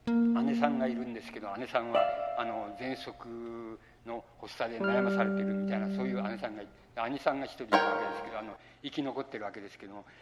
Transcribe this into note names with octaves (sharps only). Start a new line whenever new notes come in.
A#3
D5 E5 F5
G3 F6
F4 A#4 C#5 G5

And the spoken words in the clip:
姉さんがいるんですけど姉さんはあの喘息の発作で悩まされてるみたいなそういう姉さんが兄さんが一人いるわけですけどあの生き残ってるわけですけども